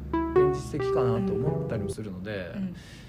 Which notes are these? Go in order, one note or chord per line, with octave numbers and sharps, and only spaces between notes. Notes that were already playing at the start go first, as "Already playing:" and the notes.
Already playing: C#2 B2
E4
F#4
G4
F#2 C#3 E3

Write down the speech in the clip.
現実的かなと思ったりもするので、うん。